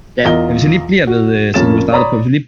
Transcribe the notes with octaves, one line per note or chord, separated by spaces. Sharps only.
E2 F4 A#4 D#5 G7
F#4
F2 A#3 C#4 A6 E7
C#5 D5 A#5 B5 D#6